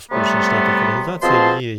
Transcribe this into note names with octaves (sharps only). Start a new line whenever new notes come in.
A2 C3 G3 A3 B3
B2 F3 C4 G#4 A5 C6